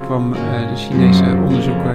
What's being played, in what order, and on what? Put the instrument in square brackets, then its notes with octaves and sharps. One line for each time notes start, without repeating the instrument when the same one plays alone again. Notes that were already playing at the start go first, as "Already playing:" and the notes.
Already playing: [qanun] C#3 F#3 C4 F4
[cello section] G#2 [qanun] A#3 C#4 F#4 A#4
[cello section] F#2 [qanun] C3 F3 A#3
[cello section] F2 [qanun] C#3 F3 A#3 C#4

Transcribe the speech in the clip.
kwam eh, de Chinese onderzoeker